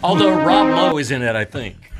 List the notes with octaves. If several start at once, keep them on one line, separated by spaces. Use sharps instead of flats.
D#4
C4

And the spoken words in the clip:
Although Rob Lowe is in it, I think.